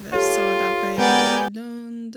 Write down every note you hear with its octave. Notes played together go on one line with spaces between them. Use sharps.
F4 G4 A4 C#5
G#3 B3 A#4 D5 G5 G#5 G6